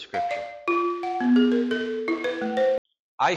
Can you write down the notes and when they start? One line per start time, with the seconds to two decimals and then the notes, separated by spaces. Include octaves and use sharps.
0.14 F5
0.31 D5
0.68 F4
1.03 F#5
1.21 B3
1.36 G#4
1.52 A#4
1.71 A4
2.08 E4
2.24 B4
2.42 A3
2.57 C5